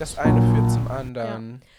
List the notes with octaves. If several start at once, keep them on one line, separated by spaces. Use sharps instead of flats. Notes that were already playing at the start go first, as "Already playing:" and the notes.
A#1 A#2 F#3